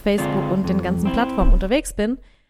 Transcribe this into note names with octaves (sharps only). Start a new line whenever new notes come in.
D3 G#3 C4 F4 G#4 D5
F2
C4 E4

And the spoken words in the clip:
Facebook und den ganzen Plattformen unterwegs bin.